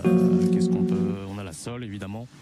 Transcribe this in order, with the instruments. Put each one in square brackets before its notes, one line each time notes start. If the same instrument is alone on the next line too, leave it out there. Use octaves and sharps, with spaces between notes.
[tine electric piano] F3 F#3 A#3 F#4